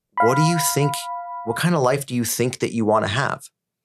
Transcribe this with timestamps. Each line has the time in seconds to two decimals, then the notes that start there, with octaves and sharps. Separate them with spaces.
0.17 F5 B5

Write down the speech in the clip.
what do you think? What kind of life do you think that you want to have?